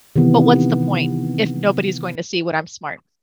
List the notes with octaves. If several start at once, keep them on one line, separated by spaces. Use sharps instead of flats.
C3 D#3 E3 B3